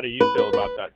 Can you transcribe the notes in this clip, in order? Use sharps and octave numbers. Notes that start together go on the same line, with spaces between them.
B4
B4
B4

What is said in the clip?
do you feel about that,